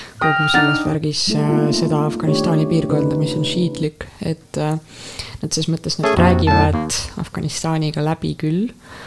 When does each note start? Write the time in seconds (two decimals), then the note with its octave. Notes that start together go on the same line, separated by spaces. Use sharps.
0.22 G5 D#6 F6 A#6
0.54 D4 D#4 F#5 A6
1.27 G3 A3 E4 A4
1.49 A#3 B3 D#4 F4
2.27 D#3 A3 D4 G4 C#5
2.89 C#3 C#4 D#4 E4 B4
6.04 A3 C#4 G#4 A4
6.17 A#1 F2 C3 F#4
6.47 B1 A2 A5
6.74 D#2 A#3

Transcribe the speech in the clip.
kogu selles värgis äh, seda Afganistani piirkonda, mis on šiitlik, et äh, nad selles mõttes, nad räägivad Afganistaniga läbi küll